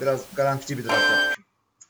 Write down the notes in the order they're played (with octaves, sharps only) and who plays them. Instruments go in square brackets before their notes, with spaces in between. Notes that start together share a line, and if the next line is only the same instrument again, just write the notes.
[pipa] D3 C4 G4 [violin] G6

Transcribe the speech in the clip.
Biraz garantici bir draft yapmışım.